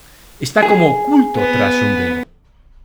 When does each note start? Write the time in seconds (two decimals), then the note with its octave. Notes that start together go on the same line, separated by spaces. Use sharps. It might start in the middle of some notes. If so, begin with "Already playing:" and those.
0.63 G#4
1.36 B3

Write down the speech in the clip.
Está como oculto tras un velo.